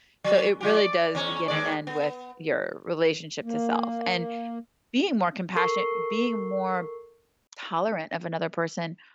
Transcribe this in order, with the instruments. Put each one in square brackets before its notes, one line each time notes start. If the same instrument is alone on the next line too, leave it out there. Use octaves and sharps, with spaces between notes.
[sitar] F#3
F#3 F4 G4
D5
E2 C#4
D#2 G#3 D5
B3
[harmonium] A#3
[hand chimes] A4 A#4 C#6 C7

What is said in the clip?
So it really does begin and end with your relationship to self. And being more compassionate, being more tolerant of another person,